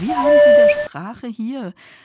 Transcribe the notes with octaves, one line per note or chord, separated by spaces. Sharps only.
F#5
B5
D5